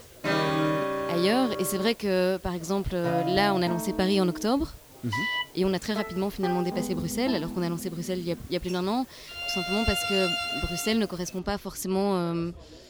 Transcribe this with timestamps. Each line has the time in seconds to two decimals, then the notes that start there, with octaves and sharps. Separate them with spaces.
0.24 C#3 G3 D#4
3.04 C#3 E4 D#5 F5
3.67 A3 D#4
5.12 B5
5.96 A4 E5
6.43 G4
6.72 G#3 B3
7.27 E4 A5
9.33 F5 F6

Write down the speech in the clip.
euh, ailleurs. Et c'est vrai que, par exemple, euh, là, on a lancé Paris en octobre. Mhm. Et on a très rapidement finalement dépassé Bruxelles, alors qu'on a lancé Bruxelles il y a, il y a plus d'un an, tout simplement parce que Bruxelles ne correspond pas forcément euh,